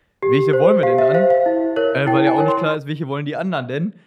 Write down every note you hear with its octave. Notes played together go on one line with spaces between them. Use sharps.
G4
C5
G4 F5
E5
C5 F5
F5
E4
A#4 C#5
E4 G5
G#5
A#4 C#5
C6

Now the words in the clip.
welche wollen wir denn dann? Äh, weil ja auch nicht klar ist, welche wollen die anderen denn?